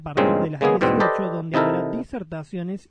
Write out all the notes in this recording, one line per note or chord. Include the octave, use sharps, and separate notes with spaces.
G2 A#2 C#3 G#3 C4 D#4
C#3 G#3 A#3 B3 G#4
E2 G#2 B2 G3 C4
G4 A4 B4 C5 D5 D#5
C3 D#4 E4 A4 A#4